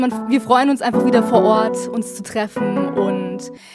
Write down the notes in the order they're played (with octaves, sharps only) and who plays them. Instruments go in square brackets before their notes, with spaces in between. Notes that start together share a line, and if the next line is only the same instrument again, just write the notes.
[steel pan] A3 A4
F#3 A3 B3 C#4 B4
A3 A4
F#3 F#4
B3 B4
B3 B4
E3
C#4 C#5
B3 B4